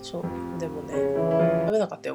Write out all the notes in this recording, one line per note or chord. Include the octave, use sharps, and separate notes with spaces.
F2 F3
C#3 C#4
E3 E4
E4
F3 F4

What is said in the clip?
そう。でもね食べなかったよ。